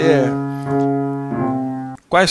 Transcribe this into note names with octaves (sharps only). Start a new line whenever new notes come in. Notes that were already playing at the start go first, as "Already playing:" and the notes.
Already playing: C#3
C#3
A#2
C3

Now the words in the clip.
é: quais